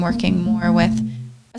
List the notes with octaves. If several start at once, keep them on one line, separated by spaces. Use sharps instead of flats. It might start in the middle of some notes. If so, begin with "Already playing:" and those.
A#3
B2 G#3
A3
A3
B2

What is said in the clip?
working more with a